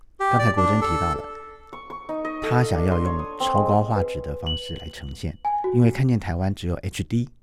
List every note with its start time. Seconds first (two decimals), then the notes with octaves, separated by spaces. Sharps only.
0.20 G4
0.39 D5
0.57 D4
0.81 A4
1.73 C#6
1.90 C#6
2.09 D#4
2.25 D#5
2.43 A4
2.59 F5
2.75 D4
2.91 C6
3.05 C#5
3.19 D#6
3.40 C4
3.55 G#3
3.96 B4
4.47 F#7
5.45 G#5
5.64 F#4